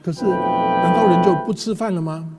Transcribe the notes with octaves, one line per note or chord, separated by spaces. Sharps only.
B1 F2 F3 A3 B4 G5